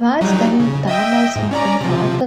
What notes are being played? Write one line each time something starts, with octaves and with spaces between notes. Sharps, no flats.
F#3 G3 D#4
C#3
D#5 E5 G5
G#2
C#4 D5 A#5
C3 F3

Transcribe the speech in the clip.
war es denn damals mit dem Vater?